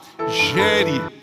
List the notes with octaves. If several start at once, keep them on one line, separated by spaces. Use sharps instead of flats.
E3 A4
G2
A4
G2 B4
E3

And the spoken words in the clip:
gere